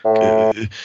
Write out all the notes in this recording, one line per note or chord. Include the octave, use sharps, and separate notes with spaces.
A2